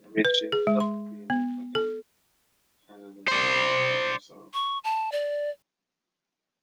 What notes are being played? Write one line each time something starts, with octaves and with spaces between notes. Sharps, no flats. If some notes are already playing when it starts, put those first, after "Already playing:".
B4
G#4
G#3
C6
B3
A4
C5 D5
C#6
A5
D5